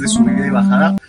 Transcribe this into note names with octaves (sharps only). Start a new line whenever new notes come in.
A3
A#3
G3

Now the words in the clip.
de subida y bajada.